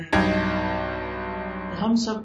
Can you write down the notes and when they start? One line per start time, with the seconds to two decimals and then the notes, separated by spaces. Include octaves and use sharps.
0.13 B1 G2 D#4 G5 G#6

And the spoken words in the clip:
ہیں۔ تو ہم سب